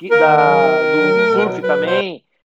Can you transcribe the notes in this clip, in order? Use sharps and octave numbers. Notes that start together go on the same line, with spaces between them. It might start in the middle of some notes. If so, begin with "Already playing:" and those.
A#3 A#4
D#3
A#4
F#3
D#3
D#3
F#3
A3
B2
F#3
F#3 B4
B2
C5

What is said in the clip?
da, do, do surf também,